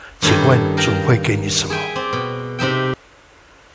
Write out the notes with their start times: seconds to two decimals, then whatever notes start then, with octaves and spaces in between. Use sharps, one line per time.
0.22 G2 D#3 C#4 D#4 E4 A4
0.77 A#4 F5 G5 A5 A#5
1.70 G#4 E5 G5 G#5
1.96 C4 D5
2.13 B2
2.59 C3 D#4 E5 G5